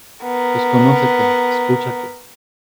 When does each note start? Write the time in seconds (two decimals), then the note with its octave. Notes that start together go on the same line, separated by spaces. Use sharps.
0.23 B3 A#4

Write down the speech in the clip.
Entonces, conócete, escúchate,